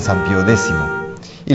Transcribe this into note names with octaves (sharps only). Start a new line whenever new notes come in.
G4 A#4